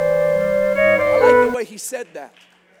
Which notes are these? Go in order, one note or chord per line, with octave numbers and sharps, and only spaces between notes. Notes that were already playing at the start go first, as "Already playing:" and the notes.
Already playing: E3 C5 D5
G3
G#2 C#5 D#5
C5 D5
B3 A4 B4